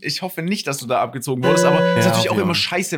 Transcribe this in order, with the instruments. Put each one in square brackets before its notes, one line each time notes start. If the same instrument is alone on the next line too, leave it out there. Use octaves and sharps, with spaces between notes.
[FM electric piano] F3 [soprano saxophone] B4 [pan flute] C#5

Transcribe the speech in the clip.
Ich hoffe nicht, dass du da abgezogen wurdest, aber ja, ist natürlich auch immer scheiße,